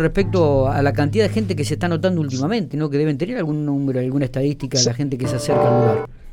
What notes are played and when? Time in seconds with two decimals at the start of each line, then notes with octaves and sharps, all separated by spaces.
0.20 G#2 C4
5.24 E2 D3
5.48 C#2 B2 D3 D#3 G3 G#3
5.82 A4 B4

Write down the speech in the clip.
respecto a la cantidad de gente que se está notando últimamente, ¿no? Que deben tener algún número, alguna estadística de la gente que se acerca al lugar.